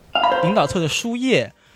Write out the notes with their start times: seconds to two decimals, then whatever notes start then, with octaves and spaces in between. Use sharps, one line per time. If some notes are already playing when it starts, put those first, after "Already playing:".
0.15 F5
0.23 B5
0.32 C5